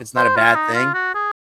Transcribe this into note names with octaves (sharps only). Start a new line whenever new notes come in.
C5
F4
D#4
F4
F#4
G#4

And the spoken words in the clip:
It's not a bad thing.